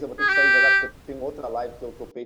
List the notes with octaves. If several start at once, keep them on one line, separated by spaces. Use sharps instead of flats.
G#4
G4